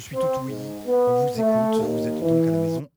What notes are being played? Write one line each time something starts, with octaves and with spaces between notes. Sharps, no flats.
C4
G#2
B3
A3
D#2
E3